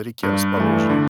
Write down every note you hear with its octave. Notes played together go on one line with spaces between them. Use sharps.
G2
E3 A3
D3